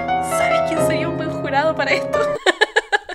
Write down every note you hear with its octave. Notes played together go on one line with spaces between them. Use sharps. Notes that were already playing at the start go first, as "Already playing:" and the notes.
Already playing: E2 C3 E3 C#5 F5
F#5
E5
F5
E5
F2 C#3 F3 D#5
C#5
D5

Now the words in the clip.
¿sabes quién sería un buen jurado para esto?